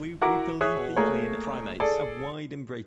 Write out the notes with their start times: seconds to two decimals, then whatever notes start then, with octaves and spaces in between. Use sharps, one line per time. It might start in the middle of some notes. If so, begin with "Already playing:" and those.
0.21 E4 F#4 A#4 F#5 A#5 D6
0.61 G#4 C#5 E5 C#6 D#6 F#6
0.97 A3 A#3 G#4 A#4 C#5
1.80 G#4 A4 D5